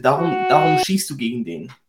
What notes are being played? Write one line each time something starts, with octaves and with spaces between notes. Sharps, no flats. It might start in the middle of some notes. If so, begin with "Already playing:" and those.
F#4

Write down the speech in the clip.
Darum, darum schießt du gegen den.